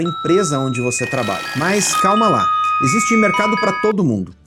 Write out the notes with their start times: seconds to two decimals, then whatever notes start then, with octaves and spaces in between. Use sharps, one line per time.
0.06 E6
0.28 E6
0.52 E6
0.75 D#7
0.99 A#6
1.22 E6
1.46 G#6
1.69 D#7
1.93 D#6
2.17 F#7
2.40 D#6
2.64 D#7
2.87 C#7
3.10 C#7
3.34 B5
3.57 G#6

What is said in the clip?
a empresa onde você trabalha. Mas calma lá, existe mercado para todo mundo.